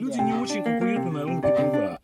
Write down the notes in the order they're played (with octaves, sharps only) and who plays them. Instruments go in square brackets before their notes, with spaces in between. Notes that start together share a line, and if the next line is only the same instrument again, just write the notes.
[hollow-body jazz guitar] C3 [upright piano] G5
[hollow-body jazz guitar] C3
D4
A#3
A#3
C3
C3
C3
[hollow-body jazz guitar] C3 [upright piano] D5
[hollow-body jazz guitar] C3
D4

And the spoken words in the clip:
Да, люди не очень конкурентны на рынке труда.